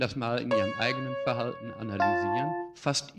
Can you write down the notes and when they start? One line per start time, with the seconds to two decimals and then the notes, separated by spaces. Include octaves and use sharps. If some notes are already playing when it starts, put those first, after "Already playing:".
0.51 C#5
2.00 F4 A5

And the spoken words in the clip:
das mal in Ihrem eigenen Verhalten analysieren. Fast